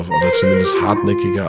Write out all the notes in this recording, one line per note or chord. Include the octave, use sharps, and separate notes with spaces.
A#5
C5
A#4
C5
A#4
G4
F4
D#4
F4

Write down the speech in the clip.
oder zumindest hartnäckiger